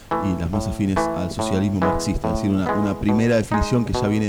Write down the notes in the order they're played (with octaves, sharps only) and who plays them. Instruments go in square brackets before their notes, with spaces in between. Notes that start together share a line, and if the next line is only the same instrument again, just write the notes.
[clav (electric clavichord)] E3 A3
A2
E3 A3
A2
E3 G#3 B3
A2
E3 G#3 B3
B2
G#3 D#4
B2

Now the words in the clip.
y las más afines al socialismo marxista, es decir, una, primera definición que ya viene